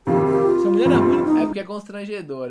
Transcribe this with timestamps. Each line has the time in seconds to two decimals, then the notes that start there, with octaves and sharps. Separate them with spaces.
0.06 F2 C3 D#3 A#3 F4 G4
0.26 G4
0.46 F4
0.85 G1 F2 C3 G3
1.25 D#4